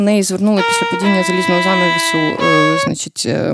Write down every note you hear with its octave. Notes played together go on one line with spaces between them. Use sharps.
A#4
E4
C#5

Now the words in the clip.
неї звернули після падіння залізного занавісу, е, значить,